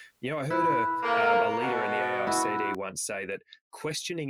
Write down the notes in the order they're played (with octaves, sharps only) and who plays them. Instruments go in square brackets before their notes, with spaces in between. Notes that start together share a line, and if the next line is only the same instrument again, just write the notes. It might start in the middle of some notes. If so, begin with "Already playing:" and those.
[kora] E4 B4
[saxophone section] C3 A3 A#3
B2
[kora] E4 F#4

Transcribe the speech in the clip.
You know, I heard a, um, a leader in the AICD once say that questioning